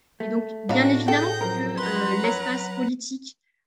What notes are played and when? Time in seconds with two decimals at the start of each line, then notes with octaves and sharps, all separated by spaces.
0.20 A3
0.69 A2 B3 D4 D#4 F#4 F5 A#6
1.08 G#4 A4 G5 G6 A#6
1.41 F#2 F3 A#4
1.78 B4 F#5 A#5 C6
2.24 F#3